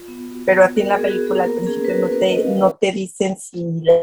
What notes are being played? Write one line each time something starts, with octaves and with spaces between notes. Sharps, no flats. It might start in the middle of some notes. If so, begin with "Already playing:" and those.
Already playing: F4
B3
F#4
B3
F#4 A#4
G#4
B3
G#4
F#4
B3
G#4
A#3 A#4
C#4 G#4
B4
F#4 A#4
A#4
A#3 B4
D#5
A#3
F5